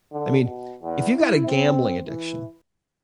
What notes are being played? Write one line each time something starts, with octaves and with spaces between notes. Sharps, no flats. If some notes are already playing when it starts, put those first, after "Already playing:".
D3
B2
E2
E4
C4
E3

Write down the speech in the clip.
I mean, if you've got a gambling addiction,